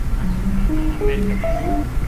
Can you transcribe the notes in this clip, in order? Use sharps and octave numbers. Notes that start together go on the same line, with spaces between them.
F#3
G3
D#4
G#4
G3
E5
F5
D4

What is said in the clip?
na, na América do Sul